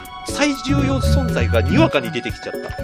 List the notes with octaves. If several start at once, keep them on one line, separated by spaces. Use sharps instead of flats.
C#2 B2 F3 D4
F1
D#2 D3 F#3 A3
E3
F2
C3 F#3 B3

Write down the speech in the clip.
最重要存在がにわかに出てきちゃった。